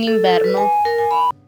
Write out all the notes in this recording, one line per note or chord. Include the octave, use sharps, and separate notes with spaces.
A4
A4
B4
G#5
A#4
G#5
B5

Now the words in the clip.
inverno.